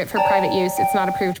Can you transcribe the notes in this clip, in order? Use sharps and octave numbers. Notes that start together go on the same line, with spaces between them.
C#5 D5 G5 A5 A#5
G5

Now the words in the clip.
it for private use. It's not approved